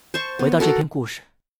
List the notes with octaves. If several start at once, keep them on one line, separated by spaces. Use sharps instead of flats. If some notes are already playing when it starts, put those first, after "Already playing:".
C5 A5 C#6
B3
F#4 A4 A#4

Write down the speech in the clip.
回到这篇故事，